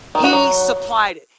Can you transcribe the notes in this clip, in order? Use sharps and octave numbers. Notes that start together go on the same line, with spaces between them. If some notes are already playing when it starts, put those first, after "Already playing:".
D#3
F#4
F#3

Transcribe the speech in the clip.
He supplied it.